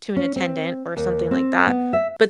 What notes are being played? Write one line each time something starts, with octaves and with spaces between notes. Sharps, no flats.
C#4
C4
D#2
C4
B3
E5